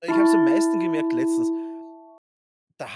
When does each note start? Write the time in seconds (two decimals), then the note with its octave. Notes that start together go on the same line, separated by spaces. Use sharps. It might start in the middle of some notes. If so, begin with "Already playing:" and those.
0.08 E4 E5 A5 C#6